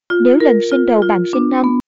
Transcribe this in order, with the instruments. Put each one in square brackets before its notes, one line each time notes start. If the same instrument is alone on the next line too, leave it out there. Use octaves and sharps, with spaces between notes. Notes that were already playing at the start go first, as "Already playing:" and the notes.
[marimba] F4
A#4
F4
F4
D4
B3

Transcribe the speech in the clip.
Nếu lần sinh đầu bạn sinh non,